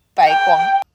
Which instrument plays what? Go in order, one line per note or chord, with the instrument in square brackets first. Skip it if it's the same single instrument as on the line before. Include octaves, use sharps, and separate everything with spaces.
[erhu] G5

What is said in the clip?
白光，